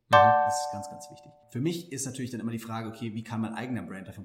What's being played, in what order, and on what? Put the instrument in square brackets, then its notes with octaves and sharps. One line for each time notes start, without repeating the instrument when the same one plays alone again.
[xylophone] D5 F#5 A5 C6 D6 G6